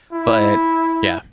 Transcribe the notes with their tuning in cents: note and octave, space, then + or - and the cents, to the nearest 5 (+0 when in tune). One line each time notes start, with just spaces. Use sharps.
E4 -10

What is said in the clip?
but Yeah.